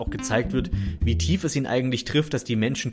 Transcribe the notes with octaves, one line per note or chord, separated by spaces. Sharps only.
D4
C4
B3
G3
F3
G2
E2
E2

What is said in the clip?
auch gezeigt wird, wie tief es ihn eigentlich trifft, dass die Menschen